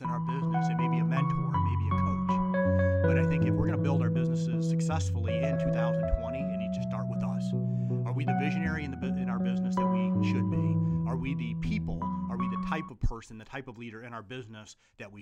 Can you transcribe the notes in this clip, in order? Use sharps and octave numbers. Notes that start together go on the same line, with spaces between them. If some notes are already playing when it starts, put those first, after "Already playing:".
E3 B5
B5
E3
F#5
E3 B5
C#3 C#6
F#2 B5
F#3 C#6
F#3 B5
C#5
F#2
C#5
E3 B4
G#2
E3
E3
E3
F#2
E3 C#5
E5
C#5
E3
C#5
E2 E5
F#3
B2
F#3
B2
B2
F#3 F#5
E2
F#3
F#3
F#3 B5
G#2
E3
E2
E3
E2
F#3 B5
F#3 C#6
C#6